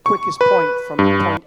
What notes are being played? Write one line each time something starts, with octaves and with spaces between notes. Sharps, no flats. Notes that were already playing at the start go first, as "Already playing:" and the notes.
C#6
B4
G2